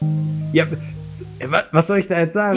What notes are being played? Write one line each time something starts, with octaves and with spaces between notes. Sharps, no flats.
G#2 D#3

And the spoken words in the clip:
Ja, was soll ich da jetzt sagen?